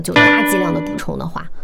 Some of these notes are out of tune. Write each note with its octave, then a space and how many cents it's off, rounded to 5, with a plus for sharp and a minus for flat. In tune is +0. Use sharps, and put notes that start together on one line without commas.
D4 +0 B4 -25